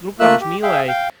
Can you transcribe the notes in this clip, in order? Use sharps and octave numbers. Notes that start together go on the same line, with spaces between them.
A3 A#3 F4 E5 E6 F#6
G4
G#4 E5 F5 G5
F5 G5